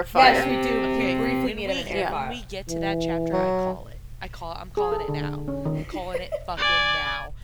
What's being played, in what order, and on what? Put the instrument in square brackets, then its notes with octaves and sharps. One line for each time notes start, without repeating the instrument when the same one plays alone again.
[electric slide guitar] C4 G4
[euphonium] E3
[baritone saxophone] F#3
[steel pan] G#4
A4
D3
D3
C#4
D#3
[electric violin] D5 G#5